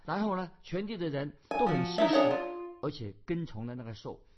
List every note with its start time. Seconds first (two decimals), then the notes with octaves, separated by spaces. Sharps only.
1.51 G#5
1.67 F3 F#4
1.98 D#4 E4 E5
2.13 D4 G#4 C#5 F#5
2.31 F4